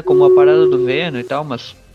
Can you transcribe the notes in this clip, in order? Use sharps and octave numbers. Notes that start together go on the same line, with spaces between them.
F#4